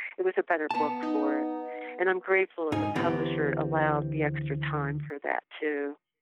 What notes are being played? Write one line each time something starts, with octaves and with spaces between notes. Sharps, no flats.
B3 A5
D#4
G#2 D#4 G#5
D2 E3 B3 C4 G4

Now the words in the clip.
it was a better book for it and I'm grateful that the publisher allowed the extra time for that too.